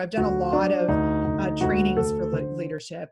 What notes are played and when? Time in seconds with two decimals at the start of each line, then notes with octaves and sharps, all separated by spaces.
0.18 D2 F#4
0.53 F#3 D4
0.88 D2 D#4
1.24 D2
1.61 D2 F#4
1.97 D2 A4
2.33 D3 C5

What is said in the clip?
i've done a lot of uh, trainings for le- leadership.